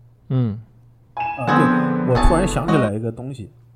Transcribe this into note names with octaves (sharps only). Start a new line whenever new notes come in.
G#5 E7
D3 F3 B3 C4 G#4 F#5
F#1 A3 G#4 A5
G#3 F#4 D#5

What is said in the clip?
嗯啊，对我突然想起来一个东西，